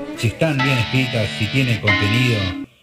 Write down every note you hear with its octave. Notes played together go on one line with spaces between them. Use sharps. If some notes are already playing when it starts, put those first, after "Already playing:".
D2 D#5 F#5 A5 E6 B6
C#4 D#4 F4 D#5 F#5 C6 C7